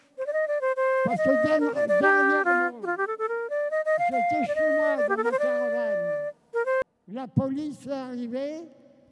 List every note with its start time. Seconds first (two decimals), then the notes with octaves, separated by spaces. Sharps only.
0.18 C5
0.26 D5
0.33 D#5
0.48 D5
0.61 C5
0.76 C5
1.09 F5
1.18 D#5
1.60 A#4
1.75 D5
1.88 D5
2.02 G4
2.45 F4
2.82 G4
2.86 F4
2.97 G4
3.07 A4
3.18 A4
3.29 A#4
3.50 D5
3.71 D#5
3.85 D#5
3.99 F5
4.12 F5
4.48 D5
4.55 D#5
4.97 D5
5.09 G4
5.17 A4
5.24 A#4
5.32 C5
5.39 D5
6.54 A#4
6.66 C5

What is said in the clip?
Parce que dernièrement, j'étais chez moi dans ma caravane. La police est arrivée